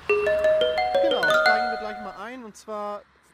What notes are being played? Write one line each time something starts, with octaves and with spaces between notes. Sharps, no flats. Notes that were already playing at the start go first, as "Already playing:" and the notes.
G#4
D#5
D#5
B4
F#5
C#5
B4
F#6
D#5 D#6
F6
F#5 F#6